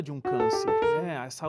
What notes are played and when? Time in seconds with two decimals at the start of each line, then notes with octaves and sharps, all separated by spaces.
0.25 F#4
0.40 A4
0.53 G4
0.68 A4
0.82 A#4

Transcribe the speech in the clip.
de um câncer, né? Sim. né? Essa